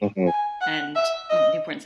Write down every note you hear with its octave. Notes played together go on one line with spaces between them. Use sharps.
G#5
F#5
E5
D#5